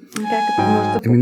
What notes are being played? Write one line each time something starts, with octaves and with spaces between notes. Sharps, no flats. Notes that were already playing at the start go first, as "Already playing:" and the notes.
G#5
G#2 F#3 G5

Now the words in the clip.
Как може да поправим?